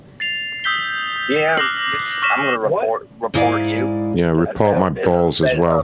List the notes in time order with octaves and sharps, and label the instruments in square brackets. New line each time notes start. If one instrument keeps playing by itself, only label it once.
[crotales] A6 C7 F7
D#6 E6 G6 B6 G7
D6 F6 F#6 A#6 C7 F#7
C#6 F6 A#6 B6 E7
[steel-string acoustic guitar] G#2 G#3 E4 D5 F5 G#5